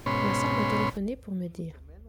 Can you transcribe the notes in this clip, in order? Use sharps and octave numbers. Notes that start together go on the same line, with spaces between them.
G#2 B2 C#4 C#5 B5 C6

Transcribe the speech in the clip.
ma sœur m'a téléphoné pour me dire